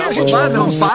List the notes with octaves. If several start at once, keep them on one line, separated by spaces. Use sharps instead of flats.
C#3
D#3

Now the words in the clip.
A gente não, não consegue.